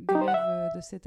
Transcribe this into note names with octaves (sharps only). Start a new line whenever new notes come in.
G4
D#4
C5
F#5
E5